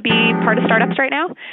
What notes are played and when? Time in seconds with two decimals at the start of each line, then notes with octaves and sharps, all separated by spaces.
0.10 F3 F#3 G#3 B3 D4 G4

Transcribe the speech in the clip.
be part of startups right now.